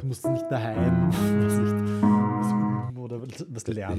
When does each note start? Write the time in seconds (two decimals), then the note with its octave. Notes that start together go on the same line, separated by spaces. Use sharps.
0.24 E4
0.74 F2
1.14 G#2 G#3
2.03 G#2 B2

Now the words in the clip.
Du musst nicht daheim was, nicht, was üben oder was, was lernen.